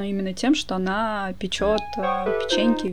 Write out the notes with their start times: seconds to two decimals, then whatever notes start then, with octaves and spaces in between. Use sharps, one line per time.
1.58 A#1 G#6
1.75 G#5
2.02 C5 C#5 F#5 G5 C#6 D#6
2.26 G4 A4 B4 E5
2.50 D#4 F4 C5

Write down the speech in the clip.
именно тем, что она печет а, печеньки в